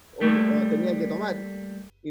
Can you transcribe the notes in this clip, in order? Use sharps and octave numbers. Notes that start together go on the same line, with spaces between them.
G3 A3 A#3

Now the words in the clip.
o, tenía que tomar. Y